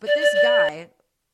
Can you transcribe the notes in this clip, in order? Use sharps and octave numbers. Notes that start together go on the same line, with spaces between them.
D5
D5
D5